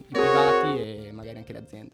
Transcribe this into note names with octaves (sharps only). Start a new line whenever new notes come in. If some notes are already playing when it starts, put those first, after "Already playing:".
C4 F#4 G#4 A#4 C#5